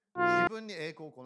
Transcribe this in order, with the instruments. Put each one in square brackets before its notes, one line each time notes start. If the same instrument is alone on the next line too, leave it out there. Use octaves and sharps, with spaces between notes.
[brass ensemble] B1 F4